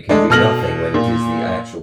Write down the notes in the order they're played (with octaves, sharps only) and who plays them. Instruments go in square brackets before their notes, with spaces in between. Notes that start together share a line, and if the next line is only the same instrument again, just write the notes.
[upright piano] G#3 A3 D4
B2 A4 F6 A#6 F#7
A#2